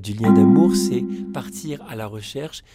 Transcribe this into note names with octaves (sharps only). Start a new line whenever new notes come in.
G3 G#3 C4 F4